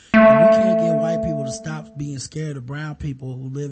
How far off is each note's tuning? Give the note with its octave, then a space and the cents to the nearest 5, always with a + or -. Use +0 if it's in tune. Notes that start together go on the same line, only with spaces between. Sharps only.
A3 +10